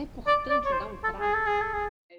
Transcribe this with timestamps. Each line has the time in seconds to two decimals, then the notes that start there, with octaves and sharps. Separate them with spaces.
0.27 D5
0.50 D5
0.65 C#5
0.73 C5
1.04 A4
1.20 G#4
1.34 A4
1.47 G#4
1.61 A4
1.74 G#4